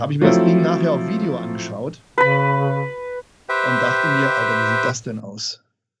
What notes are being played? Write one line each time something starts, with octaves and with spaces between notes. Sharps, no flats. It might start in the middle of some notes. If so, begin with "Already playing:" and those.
F3 F#3 A3 C4 E4
C#3 B4 B5
G4 B4 C5 E5 G5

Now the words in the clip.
habe ich mir das Ding nachher auf Video angeschaut. und dachte mir, Alter, wie sieht das denn aus?